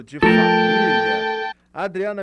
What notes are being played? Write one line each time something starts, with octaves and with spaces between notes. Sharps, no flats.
F3 A3 A4 A#4 G5 A5